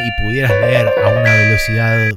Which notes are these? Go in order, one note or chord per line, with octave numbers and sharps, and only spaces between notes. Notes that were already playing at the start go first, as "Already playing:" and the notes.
Already playing: F5 A6 D7 F7
B4 C#5
C5 D5
C5 D5
C5 D5
B4 C#5
C5 D5
C#5 D#5
G#6 B6 D7